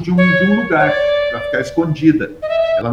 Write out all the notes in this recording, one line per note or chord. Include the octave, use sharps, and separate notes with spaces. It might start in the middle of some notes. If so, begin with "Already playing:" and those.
C#5
C#5
D5
D#5
E5
E5